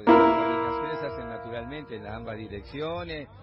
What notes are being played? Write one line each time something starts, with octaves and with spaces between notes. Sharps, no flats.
A#3 E4 A#4